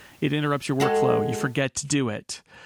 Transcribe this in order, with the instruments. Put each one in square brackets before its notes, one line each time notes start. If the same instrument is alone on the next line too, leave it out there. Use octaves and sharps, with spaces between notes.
[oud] G#3 F#4 A4